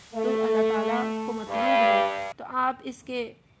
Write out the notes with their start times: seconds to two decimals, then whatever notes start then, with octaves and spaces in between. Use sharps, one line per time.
0.14 A3
1.47 G2